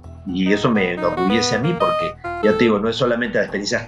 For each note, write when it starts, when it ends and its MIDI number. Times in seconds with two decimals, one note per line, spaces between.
0.46 0.74 63
0.75 0.90 59
0.97 1.16 63
1.17 1.29 66
1.30 1.58 59
1.64 1.79 58
1.80 2.08 75
2.24 2.38 65
2.43 2.67 69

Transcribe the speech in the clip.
y eso me enorgullece a mí porque ya te digo, no es solamente las experiencias